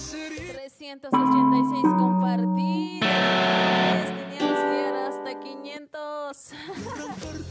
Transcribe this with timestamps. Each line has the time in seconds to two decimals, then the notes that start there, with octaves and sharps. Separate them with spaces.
1.12 D2 C4 A4 B5
1.84 F#3 D#4
3.02 F#3 A3
4.40 G#3 B3 D4 G4